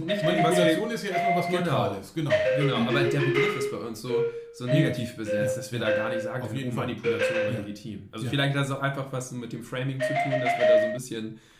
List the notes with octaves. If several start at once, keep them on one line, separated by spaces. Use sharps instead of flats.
D#5
D#5
F5
D#5
F5
D#5
C5
G#4
A#3
F4
G#4
F4
G#4
A#4
D#5
C5
C5
A#4
C5
C5
D#5
F5
D#5
F5
D#5